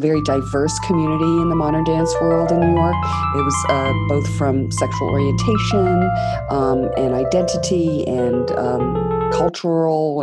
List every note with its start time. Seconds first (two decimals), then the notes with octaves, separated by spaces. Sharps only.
0.14 A1 G#2 F3 D6
0.29 E6
0.66 A5
0.80 B5
0.94 C6
1.07 D6
1.23 E6
1.38 B1 B2 D6
1.53 B5
1.69 A5
1.99 B4
2.15 D5
2.31 E5
2.46 F5
2.61 F2 D3 F3 G#5
2.77 B5
2.93 C6
3.03 E6
3.13 D6
3.23 E6
3.39 D6
3.54 C6
3.66 B5
3.69 C6
3.85 G#1 G#2 E3 C6
4.78 C6
4.94 B5
5.09 A1 A2 F3 C6
5.19 C6
5.40 D6
5.55 E6
5.71 F5
5.86 F5
6.02 F5
6.17 E5
6.32 C2 B2 D5
6.48 F5
6.62 B4
6.73 C5
6.83 D5
6.95 E5
7.10 D5
7.25 E5
7.41 C5
7.49 D5
7.56 F2 D3 F3 C5
7.88 C5
8.18 B4
8.33 G#4
8.49 G#4
8.65 A4
8.80 C2 C3 F3 G#4
8.95 A4
9.11 A4
9.21 A4
9.31 B4